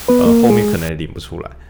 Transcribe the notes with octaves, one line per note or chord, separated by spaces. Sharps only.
B3 B4
A#3 A#4
G#3 G#4